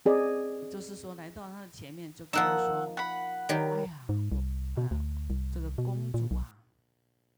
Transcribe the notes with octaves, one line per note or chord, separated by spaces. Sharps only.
C4 G#4 D5 D#5
F3 A#3 D#4 F#5 E6
F#5 B5
D#3 F#3 G4
G#2
C2
B2
D2
C2
B2
A#2
B1